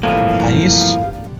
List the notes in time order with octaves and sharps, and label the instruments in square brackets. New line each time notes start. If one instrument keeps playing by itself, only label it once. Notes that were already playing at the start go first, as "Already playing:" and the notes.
[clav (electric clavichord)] C2 A2 [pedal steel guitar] E3 F3 A#3 [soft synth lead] F5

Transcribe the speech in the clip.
a isso.